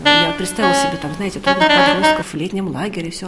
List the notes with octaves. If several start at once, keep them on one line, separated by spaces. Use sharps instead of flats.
D4
C#4
C#4
D#4
D4
C#4
D4
D#4